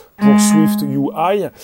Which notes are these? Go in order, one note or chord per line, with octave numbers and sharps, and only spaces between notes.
G#3